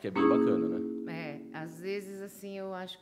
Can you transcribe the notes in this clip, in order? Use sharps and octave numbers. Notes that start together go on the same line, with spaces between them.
A#3 C#4 D#4 E4 G#4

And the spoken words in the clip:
que é bem bacana, né? É, às vezes, assim, eu acho